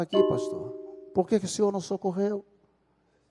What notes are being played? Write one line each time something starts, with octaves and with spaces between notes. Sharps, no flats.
D#4 F#4 G4 D#5 F#7